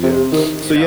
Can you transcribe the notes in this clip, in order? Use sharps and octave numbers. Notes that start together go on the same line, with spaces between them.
C3
D#3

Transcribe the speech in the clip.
Yeah. So you know?